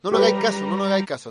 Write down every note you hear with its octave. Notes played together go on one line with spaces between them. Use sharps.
G3 G4 B4 A#5